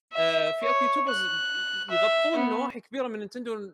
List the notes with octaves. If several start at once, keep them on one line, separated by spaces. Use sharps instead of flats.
E5
C#5
F#6
E5
B3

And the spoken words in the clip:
آه في أكو YouTubers يغطون نواحي كبيرة من نينتندو.